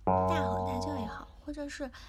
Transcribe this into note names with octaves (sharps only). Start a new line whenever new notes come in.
F#2